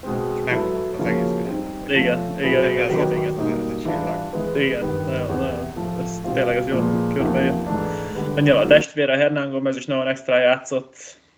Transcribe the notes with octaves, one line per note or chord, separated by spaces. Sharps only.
B2 G#3 C4
F#3 B3 E4 A4
C#3 F3 A#3 C#4 F#4
G3 C4 D#4
F3 A3 C#4 F4
B2 F#3 B3 E4 G#4
D#3 F#3 B3 D#4 G4
B2 G3 A#3 D#4
E3 G3 B3 D4 F4
E3 G#3 B3
G2 D#3 G3 B3 D#4
E2 C3 E3
A2 F3 A3
B2 G3 C4 F4
A#2 F3 G#3 B3
E2 C3 F3 A#3 D#4
G#2 E3 A3 D4
D3 G3 B3
F#3 A#3 D#4 F#4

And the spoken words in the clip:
és megmutatta az egész világnak, hogy igen, igen, igen, ez igen, ott van igen. ez a, ez a csillag. Igen, nagyon, nagyon, ez tényleg ez jó, hogy körbeért. Mert nyilván a testvére, Hernán Gomez is nagyon extra játszott,